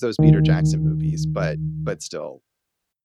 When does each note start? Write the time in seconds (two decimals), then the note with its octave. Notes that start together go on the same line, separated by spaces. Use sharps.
0.19 D2 D#3